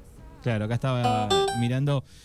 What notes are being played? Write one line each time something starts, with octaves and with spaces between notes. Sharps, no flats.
B3
G4
G5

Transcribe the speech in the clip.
Claro, acá estaba mirando